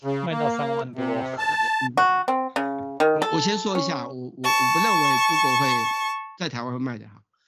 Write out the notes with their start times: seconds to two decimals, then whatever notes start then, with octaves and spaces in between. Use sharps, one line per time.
0.04 C#3
0.30 A#3
0.96 C3
1.38 A5
1.97 F#4
2.28 C4
2.56 C#3
3.00 D#3
3.22 A4
3.75 C#4
4.44 A5 C#6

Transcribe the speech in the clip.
卖到三万多。嗯，我我先说一下，我我我不认为 Google 会 在台湾会卖的好，